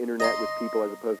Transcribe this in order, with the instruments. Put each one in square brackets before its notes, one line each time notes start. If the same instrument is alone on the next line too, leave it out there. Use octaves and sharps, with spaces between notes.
[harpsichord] D#5 A#5 C6